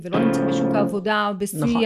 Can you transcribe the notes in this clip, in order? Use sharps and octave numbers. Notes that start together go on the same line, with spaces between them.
A2 C#3 F3